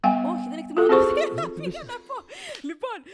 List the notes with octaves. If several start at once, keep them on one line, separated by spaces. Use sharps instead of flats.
G3 B3 F5 G5 G#5
F4 F#4 A4
C4 F#4 G#4 C5 C#6